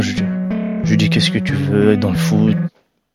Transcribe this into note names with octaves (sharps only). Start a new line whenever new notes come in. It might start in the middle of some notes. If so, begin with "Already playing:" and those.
Already playing: B3
F#3
A3
E3
F#3
C#3
B3
E3
F#3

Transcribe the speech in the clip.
Je, je lui dis qu'est-ce que tu veux dans le foot?